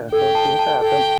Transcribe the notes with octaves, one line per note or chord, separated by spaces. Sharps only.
A4 G5
A5
A5
A4 G5